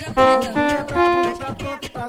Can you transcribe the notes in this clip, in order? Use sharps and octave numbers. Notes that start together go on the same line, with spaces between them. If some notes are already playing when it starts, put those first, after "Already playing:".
C4
D4
F4